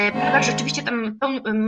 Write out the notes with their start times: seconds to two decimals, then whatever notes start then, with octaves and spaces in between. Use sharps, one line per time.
0.12 D#3 G#3 A#3 C4 C#4 F#4 C5